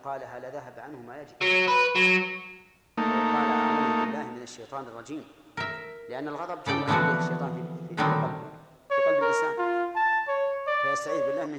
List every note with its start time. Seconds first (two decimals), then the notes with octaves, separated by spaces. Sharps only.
1.41 F#3
1.67 B4
1.95 F#3
2.97 A3 A#3 D#4
5.57 A#4 E5
6.66 C#3 A4 D5 G5
6.88 D3 E3 F3 B3 C4 F#4
7.97 A#2 D3 D#3 F#3 G3 C4
8.91 C#5
9.21 A#4
9.58 F4
9.95 A5
10.28 C#5
10.67 D5
11.08 C#5